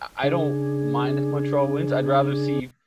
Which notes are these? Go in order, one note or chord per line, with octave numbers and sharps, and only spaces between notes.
C#3 D4 G#4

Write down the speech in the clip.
I don't mind if Montreal wins. I'd rather see